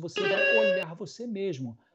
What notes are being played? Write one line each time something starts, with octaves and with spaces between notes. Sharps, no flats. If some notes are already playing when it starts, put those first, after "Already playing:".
G#4
G4
D5
C#5